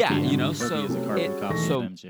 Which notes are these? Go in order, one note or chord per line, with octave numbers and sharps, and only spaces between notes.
G#2 D3 F3 G3 D4 F#4
E6 F#6 A6
C3 F#3 A3 B3 C#4
G3 C#4 F#4 G#4 C#5
E1 D#3 E3 A3 C#6 A#6